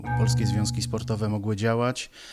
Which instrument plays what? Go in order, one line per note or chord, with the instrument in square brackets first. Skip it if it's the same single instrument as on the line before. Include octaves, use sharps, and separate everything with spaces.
[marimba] D2 B2 A#3 G#5 G6